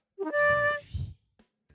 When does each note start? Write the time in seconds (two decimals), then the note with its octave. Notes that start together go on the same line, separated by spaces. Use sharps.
0.17 G4
0.24 D#4
0.31 D5